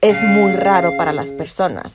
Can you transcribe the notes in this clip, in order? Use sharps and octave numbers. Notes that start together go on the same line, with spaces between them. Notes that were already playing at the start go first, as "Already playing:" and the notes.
C#3 F5